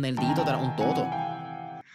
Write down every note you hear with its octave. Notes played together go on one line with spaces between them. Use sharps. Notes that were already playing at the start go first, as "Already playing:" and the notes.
C3 D#3 G5 A5
G#5 A#5
G5 A5
C3 E3 F#5 G#5
F5 G5